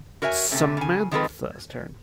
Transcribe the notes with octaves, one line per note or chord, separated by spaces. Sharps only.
F#4 A#4 C#5 E5 G#5
C3 A3 C#4
C#3 G#5
D#3 F3 G#3 C4 A4 B4